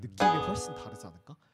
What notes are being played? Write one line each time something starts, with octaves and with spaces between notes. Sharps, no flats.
B3 D4 G#4 F#5 G#5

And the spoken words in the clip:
느낌이 훨씬 다르지 않을까?